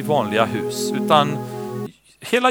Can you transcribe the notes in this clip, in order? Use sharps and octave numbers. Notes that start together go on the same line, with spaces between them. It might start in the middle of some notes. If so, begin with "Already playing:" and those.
Already playing: B2 G#3
G#4
F#4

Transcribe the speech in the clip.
vanliga hus, utan hela